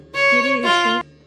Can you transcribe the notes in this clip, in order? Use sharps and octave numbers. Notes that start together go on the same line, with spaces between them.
C#5
F4